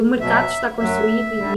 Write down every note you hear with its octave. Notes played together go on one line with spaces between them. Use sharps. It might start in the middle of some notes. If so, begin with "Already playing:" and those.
B2 F#3 E5
F#2 F#3 E5
D3 G3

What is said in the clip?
o mercado está construído e,